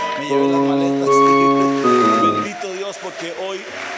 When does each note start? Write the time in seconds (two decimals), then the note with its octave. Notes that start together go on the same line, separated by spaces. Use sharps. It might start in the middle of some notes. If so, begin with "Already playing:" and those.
Already playing: B5
0.30 C#3
1.07 C#3 C#6
1.84 B2 D#6
2.03 A2
2.22 G#2